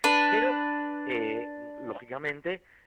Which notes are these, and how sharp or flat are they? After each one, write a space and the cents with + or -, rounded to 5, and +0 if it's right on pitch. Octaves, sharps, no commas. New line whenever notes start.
D4 +0 B4 +0